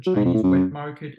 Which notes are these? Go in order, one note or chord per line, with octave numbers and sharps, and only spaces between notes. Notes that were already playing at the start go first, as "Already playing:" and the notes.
F#3
G#2
F2
A2
F#2